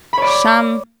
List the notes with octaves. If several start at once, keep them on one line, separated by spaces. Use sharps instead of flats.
C#5 D5 B5 D6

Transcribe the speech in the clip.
שם,